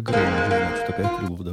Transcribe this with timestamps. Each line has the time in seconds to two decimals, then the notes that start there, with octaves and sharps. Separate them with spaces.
0.08 C4
0.13 G#2 G#3 A#3
0.26 C4
0.38 G#3
0.51 A#3
1.04 F4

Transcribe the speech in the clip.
Грей может знать, что такая приблуда